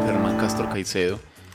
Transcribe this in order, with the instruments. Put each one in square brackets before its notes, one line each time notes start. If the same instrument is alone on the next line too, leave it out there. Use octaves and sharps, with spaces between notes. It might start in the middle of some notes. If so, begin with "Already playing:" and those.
Already playing: [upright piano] A1 A2 A3 D4
A1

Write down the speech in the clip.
Germán Castro Caicedo.